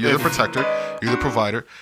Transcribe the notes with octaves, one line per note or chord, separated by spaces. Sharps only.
C#3 E3 F3 A#3
D#3 G#3 C#4 B4 D5 D#5
C4 D4 E4 F#4